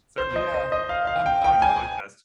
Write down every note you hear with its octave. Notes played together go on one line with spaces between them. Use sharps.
C5
D#5
D#5
D#5
F5
F5
G5
G5
G#5